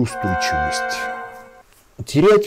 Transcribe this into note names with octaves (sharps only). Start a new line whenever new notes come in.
A#3 C5 F#5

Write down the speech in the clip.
устойчивость. Терять